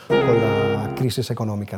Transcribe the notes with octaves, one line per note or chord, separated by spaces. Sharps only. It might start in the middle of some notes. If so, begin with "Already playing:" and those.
C#2 C3 F3 G#3 C4 A#4
G#4
A#4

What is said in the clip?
con, la crisis económica.